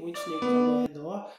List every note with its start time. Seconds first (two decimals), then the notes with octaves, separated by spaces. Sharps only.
0.15 D5
0.42 B3